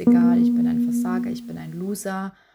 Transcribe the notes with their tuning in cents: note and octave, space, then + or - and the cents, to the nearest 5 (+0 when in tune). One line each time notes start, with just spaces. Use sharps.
A#3 +45